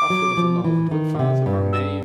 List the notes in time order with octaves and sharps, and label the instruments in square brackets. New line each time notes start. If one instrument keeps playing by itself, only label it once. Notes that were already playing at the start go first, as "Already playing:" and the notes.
Already playing: [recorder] D6
[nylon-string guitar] F#3
F3
E3
D#3
B2
C3
G2
[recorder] E6